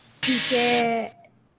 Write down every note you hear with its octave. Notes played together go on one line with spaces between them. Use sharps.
D#3 C#4